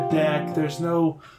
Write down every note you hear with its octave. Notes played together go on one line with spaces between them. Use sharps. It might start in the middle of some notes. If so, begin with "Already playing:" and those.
Already playing: F4 G4
F3 A#3 D4
C3